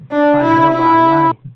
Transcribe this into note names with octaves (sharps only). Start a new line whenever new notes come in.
D4
E4
E4